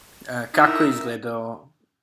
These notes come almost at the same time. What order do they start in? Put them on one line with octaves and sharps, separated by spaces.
D#4 E5 E4 A#4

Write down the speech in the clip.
Kako je izgledao